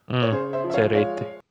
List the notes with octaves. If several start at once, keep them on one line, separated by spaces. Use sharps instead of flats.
C#5
C#3 G#4 C5
C5 E5
F3
E5
C#5 F5
G#3 C#5 F5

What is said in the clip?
Mm, se riitti.